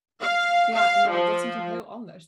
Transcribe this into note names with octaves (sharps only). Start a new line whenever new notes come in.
F5
F5
F3